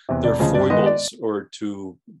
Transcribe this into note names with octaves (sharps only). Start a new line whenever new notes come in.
E2 C3
E1 D5
D2 C#3 F3 D#5
G2 D5
D#3 G#3 B3 D#5
D5